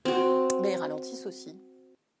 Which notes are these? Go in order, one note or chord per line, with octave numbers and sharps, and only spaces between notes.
C4 F#4